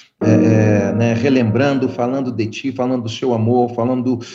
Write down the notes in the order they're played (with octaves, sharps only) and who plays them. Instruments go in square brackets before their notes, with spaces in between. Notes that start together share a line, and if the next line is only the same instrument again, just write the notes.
[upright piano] F#3 A#3 D#4